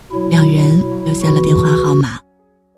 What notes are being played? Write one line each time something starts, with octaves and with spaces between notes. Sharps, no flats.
B2 F#3 E4
B2 F#3
C#3 E3 F#4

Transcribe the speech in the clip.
两人留下了电话号码。